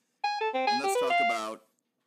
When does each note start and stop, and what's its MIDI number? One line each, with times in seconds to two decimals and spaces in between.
0.24 0.37 80
0.41 0.49 69
0.54 0.66 60
0.67 0.78 80
0.84 0.93 67
0.95 1.07 71
1.10 1.33 77